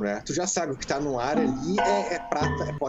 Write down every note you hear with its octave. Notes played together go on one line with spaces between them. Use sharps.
A3 C4
B4 E5 F5 G#5 A#5 F#6
E2 D3 B5 A6